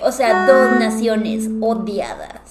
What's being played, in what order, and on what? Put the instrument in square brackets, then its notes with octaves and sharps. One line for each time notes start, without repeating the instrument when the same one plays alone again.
[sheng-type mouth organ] F#4
[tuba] A3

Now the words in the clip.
O sea, dos naciones odiadas.